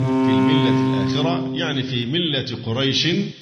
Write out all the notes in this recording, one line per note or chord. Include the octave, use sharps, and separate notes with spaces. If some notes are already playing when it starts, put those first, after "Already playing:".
Already playing: C3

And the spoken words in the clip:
في الملة الآخرة يعني في ملة قريش